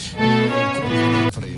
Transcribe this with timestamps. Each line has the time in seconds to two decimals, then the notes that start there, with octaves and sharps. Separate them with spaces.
0.17 B2 A3 A4
0.50 C#4 C#5
0.85 A2 E3 B3 B4